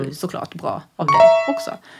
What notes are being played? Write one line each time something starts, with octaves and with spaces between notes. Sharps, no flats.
C#6
A#5
E5